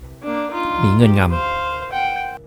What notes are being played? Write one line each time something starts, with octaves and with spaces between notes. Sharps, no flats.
A#3 D4
D#4 F4
G4
C5 F5
F#5 G5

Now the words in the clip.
มีเงื่อนงำ